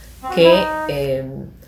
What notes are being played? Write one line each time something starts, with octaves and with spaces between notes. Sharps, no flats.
C4
F#4
C#4
E4
D#4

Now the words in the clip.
que eh,